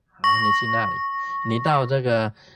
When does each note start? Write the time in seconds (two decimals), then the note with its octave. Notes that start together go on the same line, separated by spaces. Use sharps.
0.24 C#6 A#6